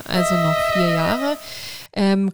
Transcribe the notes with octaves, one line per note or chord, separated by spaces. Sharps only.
D#5 E5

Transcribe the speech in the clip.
Also noch vier Jahre ähm,